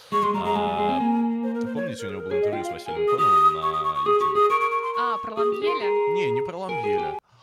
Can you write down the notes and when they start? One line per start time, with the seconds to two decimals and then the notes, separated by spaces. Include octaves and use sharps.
0.12 G#3 C#6
0.23 G#3 C6
0.34 G3 A#5
0.45 G#3 A#5
0.56 G#3 G#5
0.67 G3
0.78 G#3
0.89 C4
1.00 A#3
1.43 C5
1.55 A#4
1.65 C5
1.76 C#5
1.87 C5
1.98 A#4
2.09 G#4
2.20 A#4
2.30 G#4 C#5
2.42 D#5
2.53 F4 G5
2.64 F5
2.86 G#5
2.89 A#4
2.97 G#4
3.08 D#6
3.18 G4 D#6
3.63 C#6
3.74 D#6
3.84 C#6
3.95 C#6
4.06 G#4 D#6
4.20 G4 C#6
4.35 G#4 D#6
4.50 A#4 C#6
4.61 C#6
4.71 C#6
4.83 C6
4.94 C#6
5.37 G#4 D#6
5.52 G4
5.62 G#4
5.67 A#4 C6
5.81 G#4 A#5
6.69 A#4 G#5
6.84 G#4
6.98 G4